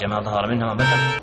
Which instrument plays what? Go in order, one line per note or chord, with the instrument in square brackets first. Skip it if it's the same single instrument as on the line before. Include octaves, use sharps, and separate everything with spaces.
[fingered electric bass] C3 [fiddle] A4 A#4 [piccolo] G6